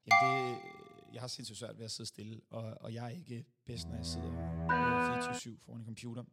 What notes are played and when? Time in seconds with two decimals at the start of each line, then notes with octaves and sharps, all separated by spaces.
0.11 F5 G5 D6 C7
3.73 E2
4.69 B3 B5 F#6 G6